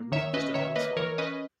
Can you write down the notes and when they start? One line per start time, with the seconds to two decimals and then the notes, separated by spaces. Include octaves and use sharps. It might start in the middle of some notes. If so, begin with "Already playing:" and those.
Already playing: A#3
0.12 D#3 C#5 E5
0.33 C#4 B4 D#5
0.54 D#3 C#5 E5
0.76 A#3 B4 D#5
0.97 E3 A#4 C#5
1.18 C#4 B4 D#5